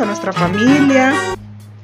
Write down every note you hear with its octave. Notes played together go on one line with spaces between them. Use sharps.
E4
E3 A3
G#4
D3 G3 F#4
G#2 C#5
F#4 G4 A#4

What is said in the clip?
a nuestra familia